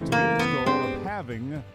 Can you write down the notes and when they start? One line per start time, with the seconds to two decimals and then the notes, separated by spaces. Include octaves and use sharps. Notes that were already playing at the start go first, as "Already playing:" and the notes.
Already playing: C#3 E3 A3 C4 D#4
0.12 A#3
0.39 B3
0.66 G#3 B3 C4 D4 G4